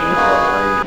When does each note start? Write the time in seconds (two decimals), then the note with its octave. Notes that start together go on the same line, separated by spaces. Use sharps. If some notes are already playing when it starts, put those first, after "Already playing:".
Already playing: G#4 B4
0.15 A#3 D#4 F#4